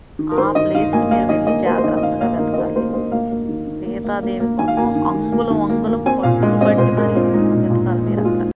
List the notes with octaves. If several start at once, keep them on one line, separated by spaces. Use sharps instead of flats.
D#3
A#4
D#3 C5
D#3 D#5
D#3 F5
A#3 G#5
A#3 F5
D#3 D#5
A#3 D#5
A#3 C5
C5
D#3 D#5
D#5
D#3 F5
A#3 F5
D#3 A#4
D#5
D#3 C5
A#3 C5
A#3 C5
A#3 F5
A#3
D#3
D#3
A#3
A#3
A#3
A#3
D#3 G#5
F5
A#3 G#5
D#3
D#3
A#3
D#3
A#3
A#3
C4 G#5
A#2 F5
G#3 D#5
C4 D#5
A#2 C5
G#3 A#4
C4 F4
G#3 D#4
A#2
A#2
A#2
G#3
G#4
G#3 F4